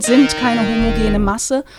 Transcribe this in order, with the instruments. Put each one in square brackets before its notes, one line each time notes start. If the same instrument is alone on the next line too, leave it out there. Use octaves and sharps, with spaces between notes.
[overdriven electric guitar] A#4 D#5
[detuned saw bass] A#2
D#1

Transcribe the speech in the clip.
sind keine homogene Masse